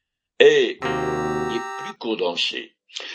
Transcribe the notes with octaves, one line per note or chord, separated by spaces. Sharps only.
D#2 C3 A#3 F#4 G4 A#5 E6